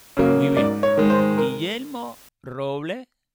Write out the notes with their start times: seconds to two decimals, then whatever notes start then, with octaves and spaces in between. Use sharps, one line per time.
0.17 C#3 F#3 A#3
0.57 G#2 D5
0.83 C#5
0.97 D#3 G#3
1.10 C5
1.38 A#4